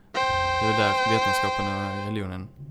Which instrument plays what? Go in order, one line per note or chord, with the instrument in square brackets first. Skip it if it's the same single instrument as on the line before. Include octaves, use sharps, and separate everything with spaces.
[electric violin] C5 G5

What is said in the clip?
Eh, det är väl där vetenskapen och religionen